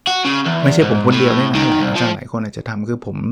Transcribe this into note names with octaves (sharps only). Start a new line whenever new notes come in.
F#4
C#3
E2
G#2
A2
D#3
C2
F3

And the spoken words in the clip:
ไม่ใช่ผมคนเดียวด้วยนะหลายอาจารย์หลายคนอาจจะทำคือผม